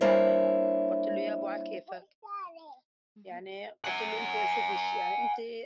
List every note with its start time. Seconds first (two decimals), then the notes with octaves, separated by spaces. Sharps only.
0.01 G3 A#3 D4 E4 C5 C#5
3.85 F#5 G#5